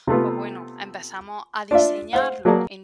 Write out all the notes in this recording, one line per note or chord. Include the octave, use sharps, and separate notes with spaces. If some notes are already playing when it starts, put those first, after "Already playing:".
C3 A3 B3 F4
D4 F4 D5 E5
C5 F5 F#5
F#3 A#3 G#4 D5 A5